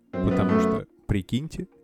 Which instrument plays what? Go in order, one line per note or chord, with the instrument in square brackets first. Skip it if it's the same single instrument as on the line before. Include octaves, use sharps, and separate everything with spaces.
[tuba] F#2 [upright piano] C4
[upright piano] B3
A3